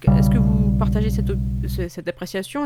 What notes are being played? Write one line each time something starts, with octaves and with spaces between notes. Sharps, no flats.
B1 C#3 G3